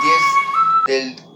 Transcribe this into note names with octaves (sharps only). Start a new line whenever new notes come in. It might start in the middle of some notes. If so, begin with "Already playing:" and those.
Already playing: C#6
E6